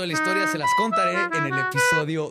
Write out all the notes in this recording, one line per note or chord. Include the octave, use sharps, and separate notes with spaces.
D#4
B5
E5
F4
E4
F#4
B4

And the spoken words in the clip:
de la historia se las contaré en el episodio